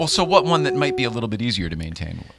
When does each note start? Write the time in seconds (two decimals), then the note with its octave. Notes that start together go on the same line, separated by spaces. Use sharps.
0.14 F#4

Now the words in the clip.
Well, so what one that might be a little bit easier to maintain?